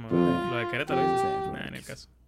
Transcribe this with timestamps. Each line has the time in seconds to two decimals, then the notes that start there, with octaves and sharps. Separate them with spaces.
0.12 F2 F4
0.89 F2 G4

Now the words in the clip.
Pero, eh, Lo de Querétaro dices. Sí, pero- Nah, en el caso.